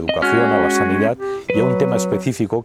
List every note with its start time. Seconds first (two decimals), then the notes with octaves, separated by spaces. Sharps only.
0.09 D#5
0.22 G#3 C#4 F#4 F6
1.17 G4
1.50 F#3 B4